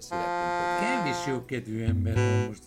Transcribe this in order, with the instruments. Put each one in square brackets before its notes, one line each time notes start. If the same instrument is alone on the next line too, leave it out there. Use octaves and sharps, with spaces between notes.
[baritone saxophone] F3
[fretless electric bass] F#2 B3
[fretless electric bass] G#2 [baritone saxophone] B2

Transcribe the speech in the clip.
születtünk, hogy nem. Kevés jókedvű ember van most